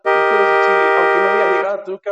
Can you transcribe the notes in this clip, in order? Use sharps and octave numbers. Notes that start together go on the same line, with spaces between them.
G4 A#4 D#5